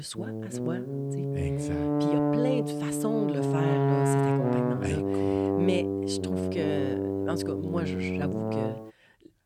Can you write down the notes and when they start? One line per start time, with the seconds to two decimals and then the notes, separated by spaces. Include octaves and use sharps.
0.15 A2
0.50 B2
0.86 C#3
1.56 D3
2.63 D3
3.34 C#3
4.41 B2
4.76 G2
6.19 F#2
6.54 G2
7.61 F#2
8.32 A2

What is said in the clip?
soi à soi. Exact. Puis il y a plein de façons de le faire, là, cet accompagnement-là. Écoute. Mais je trouve que, en tout cas, moi, j'avoue que